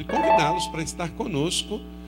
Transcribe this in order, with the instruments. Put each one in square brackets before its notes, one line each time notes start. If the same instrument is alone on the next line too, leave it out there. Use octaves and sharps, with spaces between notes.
[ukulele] C#5
A5
E5
A5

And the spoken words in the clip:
e convidá-los para estar conosco